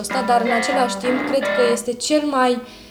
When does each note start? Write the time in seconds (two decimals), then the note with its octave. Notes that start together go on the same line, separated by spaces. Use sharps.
0.11 G3
0.47 C5 F#5
0.73 G3
1.04 B1 D3
1.43 G#3 D5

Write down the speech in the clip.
ăsta, dar în același timp cred că este cel mai